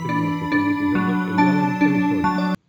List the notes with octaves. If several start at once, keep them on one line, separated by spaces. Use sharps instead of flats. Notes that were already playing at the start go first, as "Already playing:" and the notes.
Already playing: E3 B5
D4
D4
F#3
D4 A5
D4
F#3 A5
D5